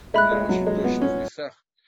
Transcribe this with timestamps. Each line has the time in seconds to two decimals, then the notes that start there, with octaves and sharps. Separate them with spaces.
0.14 G#3 E5 B5 F#6
0.31 G#3
0.49 F#3
0.67 G#3
0.84 B3
1.02 C#4